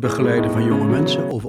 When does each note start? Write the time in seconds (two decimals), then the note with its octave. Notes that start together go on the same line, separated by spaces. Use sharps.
0.04 A2 G#4
0.20 G#3 B3
0.37 A2 D#4
0.55 G#3 B3
0.71 C#3 C#4
0.88 F#3 B3
1.06 C#3